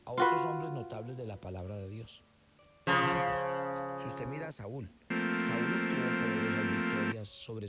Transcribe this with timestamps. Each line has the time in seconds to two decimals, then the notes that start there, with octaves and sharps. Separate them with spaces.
0.18 F4 F#4 B4
2.87 C#3 F3
5.10 F3 A3 A#3 C4